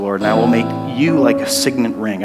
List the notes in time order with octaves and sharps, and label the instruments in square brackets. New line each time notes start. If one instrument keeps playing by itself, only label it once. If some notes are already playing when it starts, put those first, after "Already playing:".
[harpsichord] A2 E3 G3 B3 E4 [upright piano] C4
[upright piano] C#4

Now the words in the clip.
Lord, and I will make you like a signet ring.